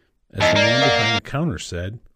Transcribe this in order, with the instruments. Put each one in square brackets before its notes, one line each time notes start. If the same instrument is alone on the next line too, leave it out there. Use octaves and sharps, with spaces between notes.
[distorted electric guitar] E2 [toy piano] D#4 D#5 E6
[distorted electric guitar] A#3 [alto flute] D5
[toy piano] A#4 F5 F#5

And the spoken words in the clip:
as the man behind the counter said,